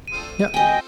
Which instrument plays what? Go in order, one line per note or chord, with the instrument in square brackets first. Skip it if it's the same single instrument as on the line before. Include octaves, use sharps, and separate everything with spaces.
[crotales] D#7
[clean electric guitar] C#3 G#3 G#5 [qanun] D#5 G5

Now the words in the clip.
Ja.